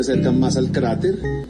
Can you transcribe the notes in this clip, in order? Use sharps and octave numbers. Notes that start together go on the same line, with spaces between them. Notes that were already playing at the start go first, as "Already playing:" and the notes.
G2 C#3 E3 G3 A#3 D4
B1 C#3 G#4 A#6